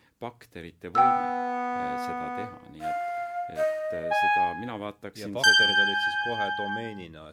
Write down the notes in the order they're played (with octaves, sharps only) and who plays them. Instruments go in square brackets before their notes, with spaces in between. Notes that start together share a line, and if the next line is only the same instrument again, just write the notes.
[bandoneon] B3 [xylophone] G5 E6
[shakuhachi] F5
D#5
[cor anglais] G#5
[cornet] G#5 [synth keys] G6